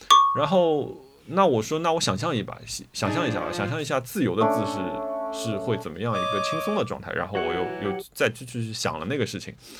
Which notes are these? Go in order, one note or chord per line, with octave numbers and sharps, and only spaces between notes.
C#6 D6
F3 D4 D#4 G#4
A3 C#4 D4
C#5 D#5 D6
E3 F#3 F#4 F#5
G4